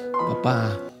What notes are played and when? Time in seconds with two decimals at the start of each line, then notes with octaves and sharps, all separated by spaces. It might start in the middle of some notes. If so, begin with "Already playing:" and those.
Already playing: B3
0.14 C6
0.19 F3 B5
0.48 C#4